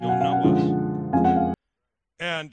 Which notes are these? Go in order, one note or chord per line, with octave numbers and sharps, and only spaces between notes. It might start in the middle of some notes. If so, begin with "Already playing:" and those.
Already playing: B2 F#3 F5 G#5
F#5
F5
F#5
F#2 D3 F3 G#3
F2 F3 G#3 F5 G#5
F#5
F5